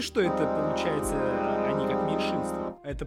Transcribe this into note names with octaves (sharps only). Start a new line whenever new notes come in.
F3 G3 G#3 C4 D#4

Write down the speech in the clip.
что это получается, а- они как меньшинство? Это,